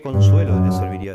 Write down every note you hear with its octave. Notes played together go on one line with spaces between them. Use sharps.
G2
F#2